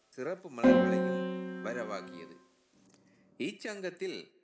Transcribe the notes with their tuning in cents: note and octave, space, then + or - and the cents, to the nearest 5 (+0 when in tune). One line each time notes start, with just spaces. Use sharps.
F#3 +0 C4 +0